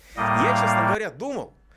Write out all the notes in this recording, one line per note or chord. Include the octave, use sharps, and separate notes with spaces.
A2 G3 A#3 D#5
F5